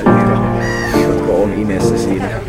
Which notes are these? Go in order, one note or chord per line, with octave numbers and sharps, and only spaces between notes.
A#1 A#2 G3
G2 D3 A3 D4 F4
G2 D3 F3 A#3